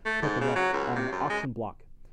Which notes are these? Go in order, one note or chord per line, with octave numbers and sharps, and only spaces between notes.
A3
G#2
C#3
F#3
C#2
C3
F#2
G#3